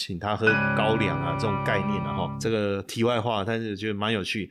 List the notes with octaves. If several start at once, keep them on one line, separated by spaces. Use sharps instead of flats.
C#2 G#2 G3 C#4 F#6 D#7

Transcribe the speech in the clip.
请他喝高粱啊，这种概念啊，哈，这个题外话，但是觉得蛮有趣。